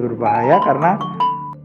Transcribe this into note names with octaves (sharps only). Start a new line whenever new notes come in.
G#5
A5
A#5
B5
C6
D6
C#6
B5